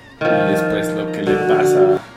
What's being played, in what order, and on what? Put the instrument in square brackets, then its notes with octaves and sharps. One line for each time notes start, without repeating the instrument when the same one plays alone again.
[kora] D#3 F3
[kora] D3 [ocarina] F#4